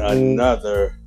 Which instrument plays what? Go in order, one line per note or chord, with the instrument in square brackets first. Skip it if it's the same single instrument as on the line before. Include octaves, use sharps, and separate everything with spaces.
[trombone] C3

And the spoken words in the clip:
another